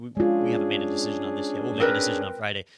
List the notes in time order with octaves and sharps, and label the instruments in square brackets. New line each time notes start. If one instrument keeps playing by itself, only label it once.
[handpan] G#3 F4 [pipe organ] C#4 D4 G#4
[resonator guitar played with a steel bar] C4 A#4 B4